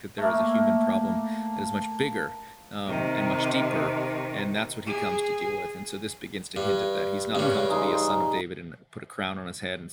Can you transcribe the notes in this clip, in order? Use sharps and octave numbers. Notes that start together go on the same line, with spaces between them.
A3 A#3
C3 D#3
G#4
G2
G2 C#3
G#3 D#4 C6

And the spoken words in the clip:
that there is a human problem that is much bigger um, and much deeper and that's what he comes to deal with and so this begins to hint at that he's not mm. come to be a son of david and put a crown on his head and